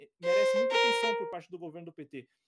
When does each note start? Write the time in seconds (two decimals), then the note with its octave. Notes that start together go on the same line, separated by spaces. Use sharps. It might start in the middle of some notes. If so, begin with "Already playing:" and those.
0.24 C5
0.71 A#4